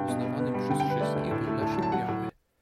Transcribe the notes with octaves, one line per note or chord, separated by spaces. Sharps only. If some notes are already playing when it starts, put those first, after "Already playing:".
Already playing: G2 G5
B2
B2
B3
G3
D3 G5
G5
D3 B4
A3 D5
D2
A2
A3
A2 A5
A5
F#3
A5
F#3 F#5
A2